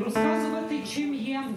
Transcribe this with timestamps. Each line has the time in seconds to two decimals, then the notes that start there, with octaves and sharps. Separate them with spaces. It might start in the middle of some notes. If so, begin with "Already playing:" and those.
0.15 A3